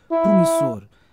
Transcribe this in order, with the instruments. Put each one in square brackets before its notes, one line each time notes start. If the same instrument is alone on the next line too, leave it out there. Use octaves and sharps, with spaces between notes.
[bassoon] E4